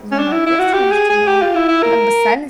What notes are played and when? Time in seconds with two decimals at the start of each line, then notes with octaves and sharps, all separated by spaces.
0.11 C#4
0.19 D4
0.32 E4
0.46 E4
0.60 F#4
0.73 G4
0.91 G#4
1.10 G#4
1.28 G4
1.42 F4
1.55 E4
1.68 E4
1.83 A#4